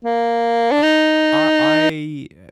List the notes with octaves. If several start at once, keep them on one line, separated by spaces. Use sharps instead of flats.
A#3
D4
D#4